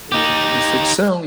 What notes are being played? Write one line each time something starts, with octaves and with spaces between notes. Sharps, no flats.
D#4 G4